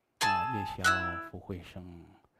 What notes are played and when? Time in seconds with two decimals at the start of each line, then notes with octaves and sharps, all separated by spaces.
0.21 G#4 G#5 A5 E6
0.84 E4 E6 F#6